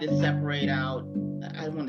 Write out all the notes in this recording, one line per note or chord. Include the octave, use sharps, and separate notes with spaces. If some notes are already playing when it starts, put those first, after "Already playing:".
G1 G2 D3 C#5
G1 G2 D3
G1 G2 D3